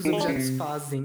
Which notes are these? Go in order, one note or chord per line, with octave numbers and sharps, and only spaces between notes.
D#3
G#3
D4
C#3
C3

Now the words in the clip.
os objetos fazem.